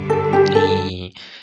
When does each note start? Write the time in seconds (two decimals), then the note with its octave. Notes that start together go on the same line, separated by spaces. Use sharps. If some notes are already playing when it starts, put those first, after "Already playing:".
Already playing: G2 D3 G3 D4
0.10 A4
0.33 G4
0.55 A4